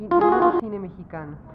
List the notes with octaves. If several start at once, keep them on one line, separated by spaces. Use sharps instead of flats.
F4
G#4
F#4
F4